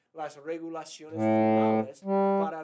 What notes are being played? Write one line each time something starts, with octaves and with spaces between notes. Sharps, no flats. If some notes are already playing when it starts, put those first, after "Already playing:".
A2
G3